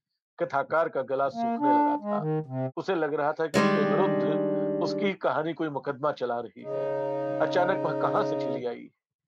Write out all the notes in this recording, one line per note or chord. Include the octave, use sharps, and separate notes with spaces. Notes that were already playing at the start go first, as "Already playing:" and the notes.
A#3
D4
G#3
D#3
C3
D#3 G3 G#3 D4
C#3 D#4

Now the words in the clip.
कथाकार का गला सूखने लगा था। उसे लग रहा था कि उसके विरुद्ध उसकी कहानी कोई मुकदमा चला रही है। अचानक वह कहाँ से चली आई?